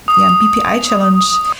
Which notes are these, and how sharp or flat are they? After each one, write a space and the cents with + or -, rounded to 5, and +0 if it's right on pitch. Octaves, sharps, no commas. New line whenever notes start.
D#6 +0
D#6 +10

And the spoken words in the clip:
yeah, BPI challenge